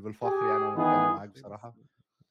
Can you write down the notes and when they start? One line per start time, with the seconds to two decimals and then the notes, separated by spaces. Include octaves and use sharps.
0.24 G4 G#4
0.76 D#3 E3 B3 G#4